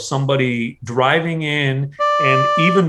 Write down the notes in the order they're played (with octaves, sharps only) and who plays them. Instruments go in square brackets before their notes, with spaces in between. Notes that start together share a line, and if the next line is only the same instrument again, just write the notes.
[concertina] D5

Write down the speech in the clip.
somebody driving in and even